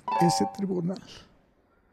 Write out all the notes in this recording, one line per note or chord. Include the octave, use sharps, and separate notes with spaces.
C#5 G5 A5 B5